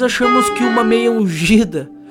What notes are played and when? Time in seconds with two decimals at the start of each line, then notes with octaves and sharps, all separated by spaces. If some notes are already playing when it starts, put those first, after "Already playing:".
0.23 G#4
0.61 F#4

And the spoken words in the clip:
achamos que uma meia ungida,